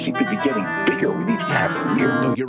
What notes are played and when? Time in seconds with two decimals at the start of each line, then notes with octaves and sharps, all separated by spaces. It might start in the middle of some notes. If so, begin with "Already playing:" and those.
Already playing: B2 E3
0.14 G4
0.26 F#4
0.39 E4
0.51 D#4
0.64 E3 D4
0.76 G3
0.88 F#3
1.00 E3
1.13 F3
1.28 E4
1.39 D#4
1.51 D4
1.62 E3 C#4
1.75 D3 C4
1.87 C3 B3
1.99 B2 A#3
2.12 A#2